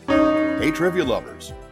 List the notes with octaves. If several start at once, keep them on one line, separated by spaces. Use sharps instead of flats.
C#4 D#4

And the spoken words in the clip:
Hey, trivia lovers!